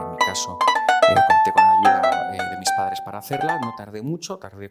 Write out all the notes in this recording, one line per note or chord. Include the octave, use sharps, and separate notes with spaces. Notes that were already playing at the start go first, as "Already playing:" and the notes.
Already playing: B2 A3
B5
C6
B5
A5
F#5
E5
G5
A5
A5
F#3 C4 G5
E5
F#5
F#5
G5
F#5
G5
A5
C6